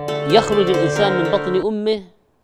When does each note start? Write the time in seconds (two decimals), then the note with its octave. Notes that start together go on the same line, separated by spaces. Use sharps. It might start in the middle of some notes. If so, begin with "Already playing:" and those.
Already playing: D3 D5
0.08 A3 A4
0.30 C5
0.37 A3
0.52 D5
0.67 D3
0.74 C5
0.96 D3 A#4
1.25 A3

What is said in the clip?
يخرج الإنسان من بطن أمه